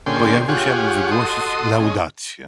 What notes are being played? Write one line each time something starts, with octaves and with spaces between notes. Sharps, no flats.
A#2 D3 C#4 G#4 G5 C6
F4 G4 G#4 C#5 F#5
F#4 A4 D#5 C6 D#6
C#4 G#4 D#5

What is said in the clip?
pojawił się, aby wygłosić laudację